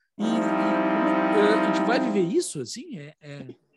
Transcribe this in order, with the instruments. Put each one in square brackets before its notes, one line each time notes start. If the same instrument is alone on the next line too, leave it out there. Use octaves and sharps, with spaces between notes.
[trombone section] F3 G3 C4 D#4 E4